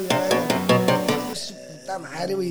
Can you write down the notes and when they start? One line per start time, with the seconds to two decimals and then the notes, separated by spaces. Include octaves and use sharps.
0.10 C3 D4
0.30 B2 B3
0.50 F#2 C3
0.69 B2 F#3
0.88 C3 D4
1.08 D3 B3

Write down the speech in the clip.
Y la verga, hijo de su puta madre, güey.